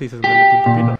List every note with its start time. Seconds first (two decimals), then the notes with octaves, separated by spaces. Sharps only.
0.24 G4
0.66 A#2